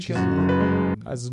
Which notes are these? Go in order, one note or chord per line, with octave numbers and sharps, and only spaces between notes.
F#2 F#4
F#1
B4
G#3